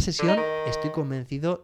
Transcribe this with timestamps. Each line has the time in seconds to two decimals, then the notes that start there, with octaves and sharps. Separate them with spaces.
0.19 D3
0.28 D#4
0.37 D#3